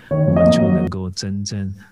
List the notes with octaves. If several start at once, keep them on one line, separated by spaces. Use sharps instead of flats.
D#3 C#5
F2
D#5
A#3
F#3